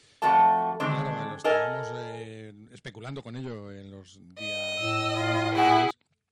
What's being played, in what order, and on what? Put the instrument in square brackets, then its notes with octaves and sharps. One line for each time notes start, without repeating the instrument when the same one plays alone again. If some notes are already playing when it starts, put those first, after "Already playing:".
[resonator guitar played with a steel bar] F2 A3 F#4 A4 A5
D3 D#3 G#3 C4 D4
A4 A#4 D#5 G#5
[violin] D#5
[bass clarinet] A2 [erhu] E6
[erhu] F4
[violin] E4 [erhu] G#4 [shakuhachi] F#5